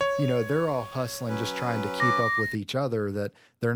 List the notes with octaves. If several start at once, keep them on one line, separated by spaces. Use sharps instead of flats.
C#5
F#3 C#4 B4
D6 A#6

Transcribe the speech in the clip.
you know, they're all hustling, just trying to keep up with each other, that they're